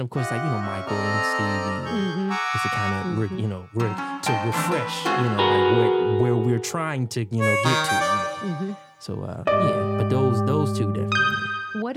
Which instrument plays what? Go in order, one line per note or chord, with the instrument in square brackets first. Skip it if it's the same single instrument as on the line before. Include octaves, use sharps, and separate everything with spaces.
[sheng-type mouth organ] F4 G4 D#5 F#5
C#4 E5 C#6
C4 A4 D5 D#5 A#5 F6
G#4 C#6 G6
F#5 G#5 A#5 C#6 D6 E6
[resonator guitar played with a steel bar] F#3 C4
C#4
G#3 C5 D#5 G5 A5
D#3 E3 A3 C4 D4
B4
G#3 C4 C#4 F4 F#4 A4
[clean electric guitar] F#4 G#4 A#4 B4
[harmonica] C#5
D#3
G5
D5
[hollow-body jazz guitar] G#2 D#5 [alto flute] G4 [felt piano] D5
[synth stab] D#6 G6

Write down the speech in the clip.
of course like you know Michael and Stevie, and just to kind of re, you know re, to refresh, you know, like where where we're trying to you know get to, you know. So uh, yeah, but those those two definitely. What